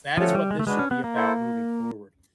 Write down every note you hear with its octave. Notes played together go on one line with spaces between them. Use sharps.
F3 A3 C#4 F#4 A4 C#5
G3
G#3
A3
G#3 D4 F#4 B4
C#4
B3
A#3
E4 A4 C5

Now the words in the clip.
That is what this mm-hmm. should be about moving forward.